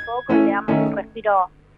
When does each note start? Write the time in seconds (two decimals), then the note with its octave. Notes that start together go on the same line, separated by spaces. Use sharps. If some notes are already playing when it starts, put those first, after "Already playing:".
Already playing: G#6
0.29 E3 A3 C#4
0.68 D#3 A3 C#4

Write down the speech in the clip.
poco y le damos un respiro